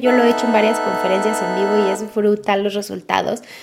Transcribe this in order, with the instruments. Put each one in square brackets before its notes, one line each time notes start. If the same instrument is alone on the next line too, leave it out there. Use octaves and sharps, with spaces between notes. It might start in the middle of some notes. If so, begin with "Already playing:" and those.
[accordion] B3 D#4 A4 E5 F#6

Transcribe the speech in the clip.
Yo lo he hecho en varias conferencias en vivo y es brutal los resultados.